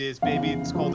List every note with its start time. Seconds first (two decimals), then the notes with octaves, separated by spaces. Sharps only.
0.22 F1 E2 C#3 F5
0.75 C#3 F3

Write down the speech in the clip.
is Baby It's Cold